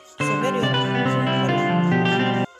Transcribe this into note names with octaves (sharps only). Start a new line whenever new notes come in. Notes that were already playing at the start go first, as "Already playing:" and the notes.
D3 C5
G3
C3 D5
B4
G3
B3
C3 C4
G3 E4
D3 F4
F3
B2 G4
G4
G3
C4